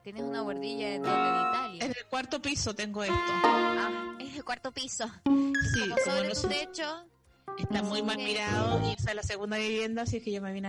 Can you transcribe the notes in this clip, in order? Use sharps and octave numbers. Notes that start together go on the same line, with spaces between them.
C#3
A#3 F4 F#4 E6
F4
A#3 D#4
C#4
G#6
G6
C5
F#4
G4
G#3
C#4
G2 A#2
A1 A#4 G5